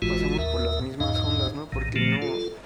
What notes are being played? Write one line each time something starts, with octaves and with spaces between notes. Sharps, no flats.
G#1 A2 E3 G#3 F4 F#4
D#2 A2 A#4 E5
E2 G#2 D#4 D#5 F5
A#1 A2 D#3
A#2 D3 D#3 F3 F#3 A3
F4 A4